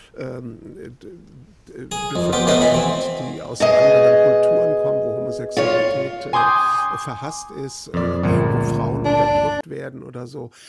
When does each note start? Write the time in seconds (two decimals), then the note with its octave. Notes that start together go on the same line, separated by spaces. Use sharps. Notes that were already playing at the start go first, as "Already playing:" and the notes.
1.92 G#4 D#6
2.16 F2
2.33 B3 F4 G4
2.47 A2 A3 B3 D#5 C6 D#6
2.61 E3 B5
2.74 C4
3.60 B2 G#4 D#5
5.57 F4 C#5
6.33 G#5 C6 D6 D#6 G6
7.94 F2 D5
8.23 G1 C#2 A#2
9.05 D4